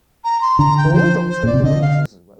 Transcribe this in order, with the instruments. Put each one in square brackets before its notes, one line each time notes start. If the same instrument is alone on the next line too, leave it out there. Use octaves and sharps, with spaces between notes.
[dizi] A#5
C6
[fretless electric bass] D3 [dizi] A#5
[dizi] G5
[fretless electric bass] D#3
[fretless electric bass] F3 [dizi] C5
[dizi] C5
[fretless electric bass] A#2 [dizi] D5
[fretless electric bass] C3
[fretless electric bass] D3 [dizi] D#5
[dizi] F5